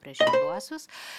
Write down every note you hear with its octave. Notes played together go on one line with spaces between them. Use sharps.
D#5
B5
C5